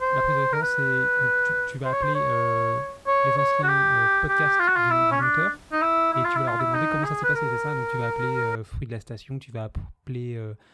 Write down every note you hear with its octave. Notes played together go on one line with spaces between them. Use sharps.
C5
A#4
B4
C5
C#5
C5
C#5
C#5
C#5
F#4
G4
G4
F4
F#4
F4
E4
C#4
D4
D#4
E4
E4
F4
E4
F4
E4
D#4
G#4
B4
A#4